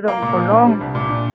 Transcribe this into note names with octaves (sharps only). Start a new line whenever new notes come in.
A#3
A#2
F3
D4
G3
C2
A#2
D4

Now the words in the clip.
don Colón,